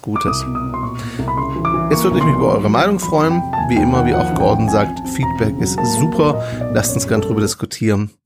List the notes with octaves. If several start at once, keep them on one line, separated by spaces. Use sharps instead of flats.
D6
C2 D#6
B2
D#6
B2
C6
A#2 C#6
A#2
C2
B5
C#3 C6
E3
D6
E3
A#3 C#6
B1
C6
F#3
F#3
F#3
F#3
F3 B5
F2
G5
C3
A5
D#2 G#5
D#2 G5
D#3 F#5
F3 F#5
A1
G5
F3
C4 G#5
F3
A5
C4
E1 A#5
C#3
F#3
A#3 A5
A#3
A#3
A#2 D#5
B1
D5
A#2
F#2 C#5
G3
A4
A#3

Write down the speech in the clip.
Gutes. Jetzt würde ich mich über eure Meinung freuen. Wie immer, wie auch Gordon sagt, Feedback ist super. Lasst uns gern drüber diskutieren.